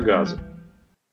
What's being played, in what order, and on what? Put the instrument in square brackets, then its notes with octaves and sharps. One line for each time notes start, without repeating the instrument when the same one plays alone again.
[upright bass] A3
G3
F3
E3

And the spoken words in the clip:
газа.